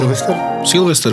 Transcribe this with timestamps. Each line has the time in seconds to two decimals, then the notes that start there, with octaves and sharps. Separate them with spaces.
0.01 C#5
0.11 D#5
0.20 C#3 F3 A#3 F5
0.30 G5
0.39 A#5
0.48 C#3 F3 A#3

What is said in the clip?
Silvester? Silvester.